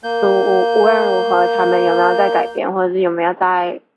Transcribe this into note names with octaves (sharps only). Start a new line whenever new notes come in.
A#3 G6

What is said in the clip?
无无论如何，他们有没有在改变，或者是有没有在